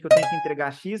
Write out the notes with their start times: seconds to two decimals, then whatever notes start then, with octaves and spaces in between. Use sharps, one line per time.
0.11 D#5
0.17 E5
0.23 G#5